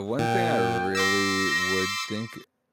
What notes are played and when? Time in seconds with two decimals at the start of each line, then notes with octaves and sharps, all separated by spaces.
0.19 A#2 G5
0.95 C6 D6 E6 A#6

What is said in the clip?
one thing I really would think